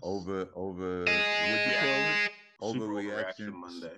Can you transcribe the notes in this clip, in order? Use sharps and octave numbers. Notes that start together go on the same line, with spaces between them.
G#4 D#5